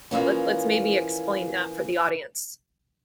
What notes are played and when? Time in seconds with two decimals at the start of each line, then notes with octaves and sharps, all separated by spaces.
0.11 E3 F3 A#3 C#4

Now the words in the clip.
Let, us maybe explain that for the audience.